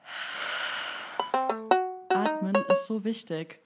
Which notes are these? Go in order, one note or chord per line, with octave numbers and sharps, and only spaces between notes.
B5
C4
A3
F#4
F#4
D#4
C#5
C#5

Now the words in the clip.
Atmen ist so wichtig.